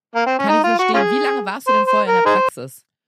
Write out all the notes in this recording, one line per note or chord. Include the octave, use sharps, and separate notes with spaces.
A#3
C4
C#4
D#4
F4
F#4
C#4 F4 G#4
C5
C5
A#4
D#4 G#4 C5